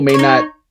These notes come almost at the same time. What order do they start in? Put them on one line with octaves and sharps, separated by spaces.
D5 C#5 D#4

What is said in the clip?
may not